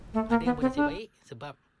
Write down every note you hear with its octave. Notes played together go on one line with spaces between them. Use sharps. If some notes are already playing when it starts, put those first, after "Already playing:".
A3
A#3
B3
C4
D4